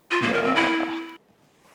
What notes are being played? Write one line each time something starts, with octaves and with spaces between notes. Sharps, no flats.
F4
A#3
A#4
C4
E4